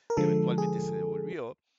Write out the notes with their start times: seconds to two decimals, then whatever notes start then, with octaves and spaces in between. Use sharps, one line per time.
0.10 A#4
0.17 D3 F3 G#3 A4
0.58 G#4